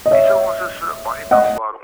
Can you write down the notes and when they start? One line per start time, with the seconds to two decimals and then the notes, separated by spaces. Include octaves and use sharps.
0.06 D#5
0.11 C#5 E5
1.31 D#5 F#5